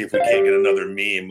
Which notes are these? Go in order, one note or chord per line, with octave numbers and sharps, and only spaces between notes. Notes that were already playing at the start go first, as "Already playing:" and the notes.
C5
F5
D5
G4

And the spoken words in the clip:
if we can't get another meme